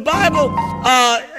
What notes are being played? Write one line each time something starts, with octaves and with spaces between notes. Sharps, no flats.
G#1 F#2 D#3 F#3 C6
C6
A#5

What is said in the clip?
Bible uh,